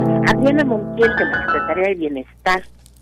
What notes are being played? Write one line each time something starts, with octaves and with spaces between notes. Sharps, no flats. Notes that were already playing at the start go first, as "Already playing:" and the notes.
Already playing: C3 E3 A3
F#6 G#6
G6 A6
F#6 G#6
E6 F#6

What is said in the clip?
Adriana Montiel de la Secretaría de Bienestar,